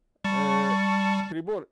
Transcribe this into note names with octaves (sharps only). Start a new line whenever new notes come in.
G3 A5 C#6